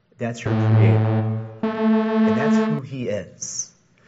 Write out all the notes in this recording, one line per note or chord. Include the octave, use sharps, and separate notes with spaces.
A2
A3